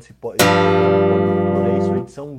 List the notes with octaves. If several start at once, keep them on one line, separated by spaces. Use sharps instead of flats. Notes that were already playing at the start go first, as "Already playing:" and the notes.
G2 F3 G3